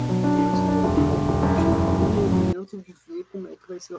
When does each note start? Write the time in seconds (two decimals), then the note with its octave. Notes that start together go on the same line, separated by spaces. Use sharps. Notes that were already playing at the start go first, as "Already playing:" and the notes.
Already playing: B2 D4
0.09 F#3
0.24 D4
0.38 D4
0.53 F#2
0.68 D4
0.84 E1
0.97 D3
1.12 E1
1.28 E1
1.43 F#2
1.58 E4
1.72 F#2
1.87 F#2
2.02 A1
2.17 A1
2.32 F#3